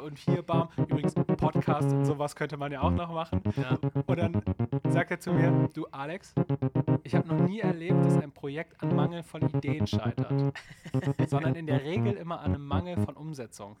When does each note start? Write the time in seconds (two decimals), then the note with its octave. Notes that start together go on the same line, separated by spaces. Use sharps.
0.28 C#3 F3
0.53 C#3 F3
0.78 C3 D#3
0.91 C3 D#3
1.04 D#3 F#3
1.16 C#3 F3
1.29 D#3 F#3
1.42 C#3 F3
1.55 C#3 F3
1.68 C#3 F3
1.80 C#3
2.82 F2
3.32 F#2
3.45 G#2
3.57 C#3
3.70 C3 D#3
3.83 C#3
3.95 C#3
4.09 C3
4.21 G#2
4.34 G#2
4.47 F#2
4.59 A#2
4.72 C#3
4.85 C3 D#3
5.29 F3
5.35 C3 D#3
6.37 C#3 F3
6.49 C#3
6.62 C3
6.75 C3 D#3
6.88 C3 D#3
7.13 C#3 F3
7.31 D#3
7.38 C#3 F3
7.63 D#3 F#3
7.89 C#3 F3
8.83 D#3
8.91 C#3 F3
9.42 C3 D#3
9.54 C#3
9.68 C3
9.80 G#2
9.93 G#2
10.05 A#2
10.18 C3
10.30 C#3
10.94 C3
11.06 C#3
11.19 C3 D#3
11.32 C#3
11.45 C3
11.70 C3
11.96 A#2
12.46 F#2
12.72 F#2
12.97 G#2